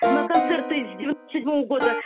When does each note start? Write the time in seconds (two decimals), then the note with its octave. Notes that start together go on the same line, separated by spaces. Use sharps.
0.02 A3 F4 A#4 F5
0.34 B3 C4 D#4 F#5
1.80 D4 A#4 G#5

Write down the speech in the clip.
на концерты с 97 -го года